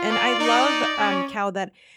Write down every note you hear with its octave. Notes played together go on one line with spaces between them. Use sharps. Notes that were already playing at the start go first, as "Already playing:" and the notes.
Already playing: F4
D5
D#4
C#4